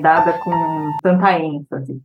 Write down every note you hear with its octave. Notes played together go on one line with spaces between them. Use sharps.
A5
A#5